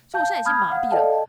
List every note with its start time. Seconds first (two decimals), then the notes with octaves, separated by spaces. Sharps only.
0.14 F5 A5 G6
0.46 B5 D#6 F6 G#6
0.70 F5 F#5
0.91 A4 D5 D#5 F5 G5 A5